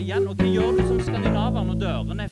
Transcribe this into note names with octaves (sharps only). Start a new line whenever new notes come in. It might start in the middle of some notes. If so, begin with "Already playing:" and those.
Already playing: G2 G3
G4
F#2 F#3 F#4
D2 D3
A#1 A#2
A#2
A2
G2
A1 A2